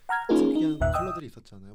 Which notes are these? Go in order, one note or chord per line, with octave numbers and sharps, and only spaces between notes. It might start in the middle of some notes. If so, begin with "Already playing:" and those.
F#5 A#5 F6 G#6
A#3 C#4 D#4 F4 G#4 A#4
D#4
G1 D#2 A#2 E5 F#6
D#5 G5 D#6 E6